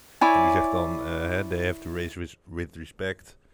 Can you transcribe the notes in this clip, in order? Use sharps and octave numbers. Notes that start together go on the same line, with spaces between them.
E4 C#5 D5 G#5